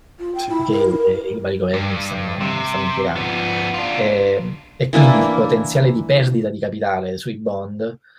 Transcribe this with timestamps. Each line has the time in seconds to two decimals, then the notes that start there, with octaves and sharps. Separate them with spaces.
0.20 F4
0.35 G5
0.50 E4
0.72 A#4
0.89 A#4
1.74 G2
2.41 C3
3.16 F3 B3
3.74 D4 F4
4.93 E3 A#3 D4 E4